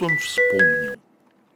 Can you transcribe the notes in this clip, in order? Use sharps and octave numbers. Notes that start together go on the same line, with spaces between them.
B6
B4 B6
G#6